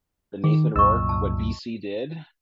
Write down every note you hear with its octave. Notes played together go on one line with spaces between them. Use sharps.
D#3 G#4
C2 F#2 A#2 D#5 C#6 E6
A5